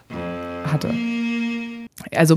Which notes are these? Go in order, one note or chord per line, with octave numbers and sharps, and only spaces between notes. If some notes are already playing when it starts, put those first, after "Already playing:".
F2
A#3